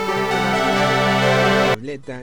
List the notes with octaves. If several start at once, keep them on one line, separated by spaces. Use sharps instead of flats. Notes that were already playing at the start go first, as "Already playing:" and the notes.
Already playing: G3 A4
G4
C3
F#5
G3
E5
C3 D5
G3
C5
C3